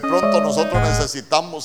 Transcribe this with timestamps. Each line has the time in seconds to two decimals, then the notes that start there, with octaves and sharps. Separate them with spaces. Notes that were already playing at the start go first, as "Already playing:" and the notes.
0.03 C#4 D#5
0.23 G#3 C#5 D5 E5
0.58 D#4
0.74 E1 A2 G#3 F#5
0.90 E1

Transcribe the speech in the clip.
pronto nosotros necesitamos